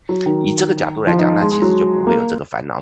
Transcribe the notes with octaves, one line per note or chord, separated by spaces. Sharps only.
F#3
D#3
F3
D#4
G#3
G#3
F#3
A#3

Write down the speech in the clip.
以这个角度来讲，那其实就不会有这个烦恼。